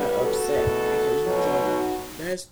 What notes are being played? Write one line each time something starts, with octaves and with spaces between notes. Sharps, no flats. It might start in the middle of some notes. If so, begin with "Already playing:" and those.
Already playing: A2 G3 B3
F#4 A4
E2 B2 A3
B2 F#3 A3
D#4 F#4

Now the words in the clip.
of upset because you was like, "That's